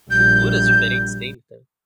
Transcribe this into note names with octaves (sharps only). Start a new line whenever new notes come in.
A#1 G3 G6